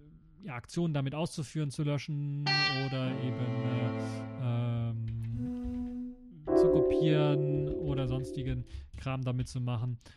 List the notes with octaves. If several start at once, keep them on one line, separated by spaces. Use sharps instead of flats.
G4
A2 C4
B3
D4 E4 F#4 G4 C5